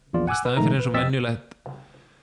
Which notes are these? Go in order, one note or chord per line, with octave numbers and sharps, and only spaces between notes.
A#1 E2 A#2 F4 D5
F#5 G#5 D6 E6 F#6
B4
A#1 D#3 G#3 A3 D#4 A#5
A1 B4
F2 C4 D#5 E6 A6 B6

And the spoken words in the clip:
í staðin fyrir eins og venjulegt